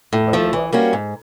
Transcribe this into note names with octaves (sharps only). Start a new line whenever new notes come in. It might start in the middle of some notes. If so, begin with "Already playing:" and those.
A2
F3 A3
E3
G3 A#3 C#4 F#4
G#2